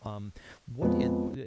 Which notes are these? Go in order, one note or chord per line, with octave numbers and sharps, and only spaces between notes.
F2 F3 G#3 B3